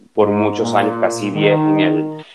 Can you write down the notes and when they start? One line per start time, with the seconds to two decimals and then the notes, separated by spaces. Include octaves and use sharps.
0.19 G#2
0.57 A#2
1.34 D#3